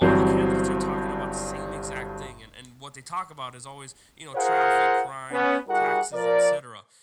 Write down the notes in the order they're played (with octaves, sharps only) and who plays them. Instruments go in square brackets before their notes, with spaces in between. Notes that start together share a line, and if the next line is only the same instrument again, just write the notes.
[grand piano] G1 G2 E3 F#3 C4 C5
[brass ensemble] F4 G#4 A#4 C5 F5 F#5
B3 C#4
G3 E4 F#4 G#4 A#4 F#5
F3 A#4 D5